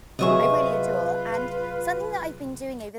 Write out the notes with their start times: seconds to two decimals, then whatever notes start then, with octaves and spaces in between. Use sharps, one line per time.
0.19 C3 F#3 F4 G#4 B4 D#5 E5 C#6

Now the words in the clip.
I really adore and something that I've been doing over